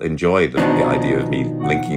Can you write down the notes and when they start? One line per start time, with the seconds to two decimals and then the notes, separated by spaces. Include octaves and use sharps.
0.57 B2 D#3 F3 B3 D4 D#4